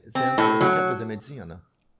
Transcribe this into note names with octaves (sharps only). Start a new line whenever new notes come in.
C4
A2
F#3